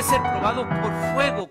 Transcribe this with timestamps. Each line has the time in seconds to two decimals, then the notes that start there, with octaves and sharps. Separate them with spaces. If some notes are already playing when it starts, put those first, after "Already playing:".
Already playing: F#1 D3 C#6
0.08 E2 B5
0.24 F#5
0.40 G2
0.71 E3
1.03 E2 E5
1.19 D5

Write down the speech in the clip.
ser probado por fuego,